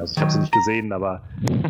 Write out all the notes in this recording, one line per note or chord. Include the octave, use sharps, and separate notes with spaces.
D#3 F#3
A#5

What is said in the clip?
Also ich habe sie nicht gesehen, aber